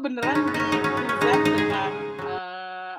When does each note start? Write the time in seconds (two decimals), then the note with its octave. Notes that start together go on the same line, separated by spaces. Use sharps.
0.23 B2 G#3 D#4
0.35 C#4
0.47 B3
0.54 D#4
0.60 C#4
0.72 C#3 F#3 D#4
0.84 C#4
0.97 B3
1.09 C#4
1.21 C#3 G#3 D#4
1.33 D#4
1.45 D#4
1.58 G#4
1.70 C#3 G#3
2.19 C#3 F#3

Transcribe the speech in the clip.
beneran di present dengan eh,